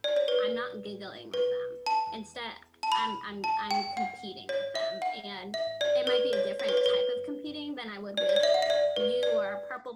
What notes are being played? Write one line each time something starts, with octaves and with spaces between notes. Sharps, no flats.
D5
C#5
B4
B4
A5
A5
B5
A5
G5
F#5
C#5
E5
F#5
E5
D5
B4
C#5
C#5
B4
C#5
B4
D5
C#5
D5
E5
F#5
E5
D5
B4
D5